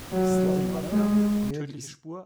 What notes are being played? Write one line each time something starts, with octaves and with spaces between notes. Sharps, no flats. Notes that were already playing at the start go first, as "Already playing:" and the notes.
F#3
G#3